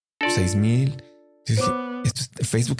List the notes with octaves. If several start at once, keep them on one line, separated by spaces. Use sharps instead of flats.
D4 F4 A4 D5
B3 C5 C#5 D6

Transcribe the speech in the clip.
6000. Yo dije, Facebook